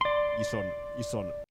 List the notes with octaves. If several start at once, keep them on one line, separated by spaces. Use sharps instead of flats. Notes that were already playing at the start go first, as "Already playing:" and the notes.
D5 C6